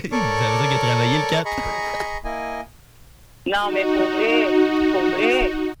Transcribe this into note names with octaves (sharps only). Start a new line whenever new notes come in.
A4 A#4 C#5 D5 C#6 D6
G#4 D#5 A#5 B5 C#6
A#3 E4 D#5 G#5
D#4 F#4